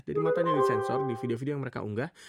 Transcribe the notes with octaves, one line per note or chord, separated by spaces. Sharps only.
G#4
B4
C5
C6
G4